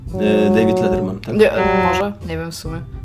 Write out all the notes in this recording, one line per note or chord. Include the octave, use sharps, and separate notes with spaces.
F#3
F#3 G3